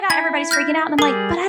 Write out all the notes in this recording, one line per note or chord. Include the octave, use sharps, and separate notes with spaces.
E4 G#5 G#6
F6 G6 A#6
G3 G#4 A#4 D6